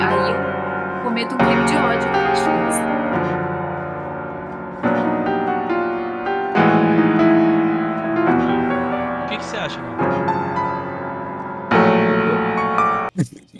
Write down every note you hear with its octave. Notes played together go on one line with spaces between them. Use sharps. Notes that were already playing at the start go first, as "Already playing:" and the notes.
Already playing: F#1 F#2 D3 G3 F4 F#4
C5
D#2 C#3 F#3
G4
G#4
D#4
D#4
D4
F#1 F#2 D3 F3
A#1 A#2 F#3 B3 D4
D#4
G4
F#4
F4
G4
A#1 A2 E3 G#3 F#4
D#4
E4
E4
F4
F1 E2 B2 F#4
G4
C#5
D5
G#1 F#2 C#3 F3 G#5
A5
B5
A#1 A2 F#3 A3
C#6
D6